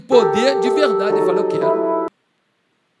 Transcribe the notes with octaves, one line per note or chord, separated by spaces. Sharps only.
G4 A4 A#4
E6
F#3 D#4 A4 D#5
E4 B4